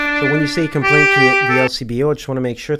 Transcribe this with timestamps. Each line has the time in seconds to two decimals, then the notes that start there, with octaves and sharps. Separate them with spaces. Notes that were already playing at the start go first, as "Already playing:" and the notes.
Already playing: D4
0.83 G4
1.50 A4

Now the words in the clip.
So when you say complaint to the LCBO, I just want to make sure.